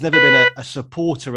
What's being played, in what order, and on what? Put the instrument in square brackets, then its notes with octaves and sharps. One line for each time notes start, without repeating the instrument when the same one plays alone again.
[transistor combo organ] B4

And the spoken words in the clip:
never been a, a supporter